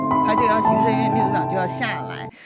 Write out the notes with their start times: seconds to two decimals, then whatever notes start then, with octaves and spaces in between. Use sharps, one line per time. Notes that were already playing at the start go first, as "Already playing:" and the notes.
Already playing: D3 A3 C4 C6
0.11 B5
0.38 B5
0.65 C3 E3 A3 A5
0.92 G5
1.12 G5
1.20 A5